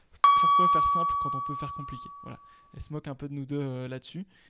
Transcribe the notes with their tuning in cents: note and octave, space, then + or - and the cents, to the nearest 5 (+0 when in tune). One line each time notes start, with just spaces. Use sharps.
C#6 +45